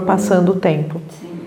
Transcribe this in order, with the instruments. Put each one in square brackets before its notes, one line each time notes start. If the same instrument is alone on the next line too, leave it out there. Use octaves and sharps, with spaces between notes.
[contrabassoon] G#2